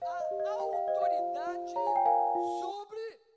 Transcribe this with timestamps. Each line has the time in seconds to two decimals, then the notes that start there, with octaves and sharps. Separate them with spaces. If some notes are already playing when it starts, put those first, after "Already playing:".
0.02 C5 F5
0.20 D#5
0.31 G4
0.40 D#5
0.60 G4 G5
0.73 F5
0.88 C5 D#5
1.02 F5
1.19 F4
1.47 F4
1.76 C#5 A#5
1.87 G#5
1.96 G5
2.05 A#4 F5 G#5
2.35 F4